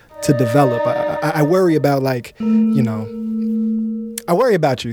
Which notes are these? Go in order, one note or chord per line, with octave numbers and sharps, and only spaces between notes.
D#4 D5
A3 A#4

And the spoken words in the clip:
to develop. I, I, I worry about like, you know, I worry about you.